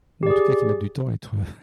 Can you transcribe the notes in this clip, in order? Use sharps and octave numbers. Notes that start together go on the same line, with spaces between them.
G4 G#4 D5